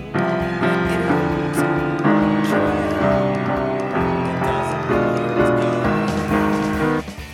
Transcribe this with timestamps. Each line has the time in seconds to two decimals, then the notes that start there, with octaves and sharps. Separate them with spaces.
0.14 C2 C3 F3
0.61 C2 C3 F3
1.08 F2 D3 F3
1.57 F2 D3 F3
2.04 G#1 G#2 D#3 G#3 D4
2.51 G#1 G#2 D#3 G#3 D4
2.98 C2 C3 G3 D4
3.46 C2 C3 G3 D4
3.93 F1 F2 C3
4.41 F1 F2 C3
4.89 B2 G#3 D4 F4
5.36 B2 G#3 D4 F4
5.84 G#1 G#2 D#3
6.31 G#1 G#2 D#3
6.80 D#3 B3